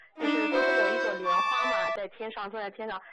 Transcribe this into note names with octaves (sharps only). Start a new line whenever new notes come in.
D4 D#4
E4 F#4 C5
A5 C#6 D6
E5